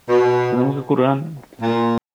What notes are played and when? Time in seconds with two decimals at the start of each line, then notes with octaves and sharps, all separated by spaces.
0.08 B2
1.60 A#2